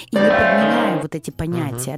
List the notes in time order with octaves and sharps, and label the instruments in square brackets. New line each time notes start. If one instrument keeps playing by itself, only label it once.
[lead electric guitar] D2 G2 [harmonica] G3 G#3 D#4 [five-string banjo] D5
[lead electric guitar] G3 C#4 [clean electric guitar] A3 [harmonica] C5 F5 G5
[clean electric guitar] D#3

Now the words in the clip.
И не подменяю вот эти понятия, uh-huh.